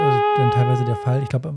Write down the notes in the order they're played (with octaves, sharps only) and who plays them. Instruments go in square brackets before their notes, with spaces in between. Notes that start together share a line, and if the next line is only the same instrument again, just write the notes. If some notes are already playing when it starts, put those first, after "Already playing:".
Already playing: [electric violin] G#4